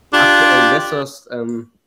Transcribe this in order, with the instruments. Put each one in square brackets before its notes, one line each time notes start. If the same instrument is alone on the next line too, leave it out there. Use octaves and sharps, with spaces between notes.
[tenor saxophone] D4 [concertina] F4 G4 D6